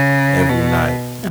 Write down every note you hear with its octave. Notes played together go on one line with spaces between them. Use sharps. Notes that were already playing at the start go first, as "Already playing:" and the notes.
Already playing: C#3
B2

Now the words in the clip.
every night.